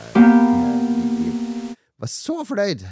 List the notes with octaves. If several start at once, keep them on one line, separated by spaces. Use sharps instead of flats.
A#3 B3 G4